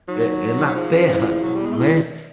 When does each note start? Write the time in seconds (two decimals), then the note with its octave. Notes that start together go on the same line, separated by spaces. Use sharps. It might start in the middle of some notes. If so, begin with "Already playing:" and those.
0.08 F#3 D#4
0.25 D#4
0.42 D#4
0.58 C5
0.75 F3 G#4
0.92 C#4
1.09 E4
1.26 G#4
1.43 F#3 E4
1.55 G3 B3
1.65 G#3
1.72 A3
1.76 G#3 E4